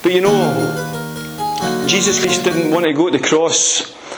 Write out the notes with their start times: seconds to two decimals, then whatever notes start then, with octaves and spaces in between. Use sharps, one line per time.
0.25 D#2 D#3 A#3 D4 F#5
0.42 F5
0.59 F5
0.77 B4
0.94 A#4
1.16 A#4
1.38 G#4
1.60 D3 F#3 A#3 D#4 F#4
1.82 F4
2.06 F#4
2.27 F4
2.51 F#4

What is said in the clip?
But you know, Jesus Christ didn't want to go to the cross